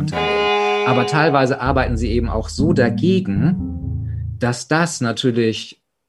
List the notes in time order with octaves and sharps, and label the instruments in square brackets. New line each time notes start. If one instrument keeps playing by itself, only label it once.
[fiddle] G#3 [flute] F#5
[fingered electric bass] F#1 D#2
A2 G3 G#3 A#3
F#2 C#3 E3 F#3
E2 C4
E2 A2 C#3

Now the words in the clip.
Unternehmen. Aber teilweise arbeiten sie eben auch so dagegen, dass das natürlich